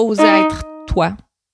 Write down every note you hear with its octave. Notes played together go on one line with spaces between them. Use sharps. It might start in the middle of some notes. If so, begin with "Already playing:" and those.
D#4